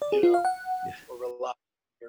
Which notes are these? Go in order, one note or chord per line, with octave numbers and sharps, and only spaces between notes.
D5
G#4
F4
F5
F#5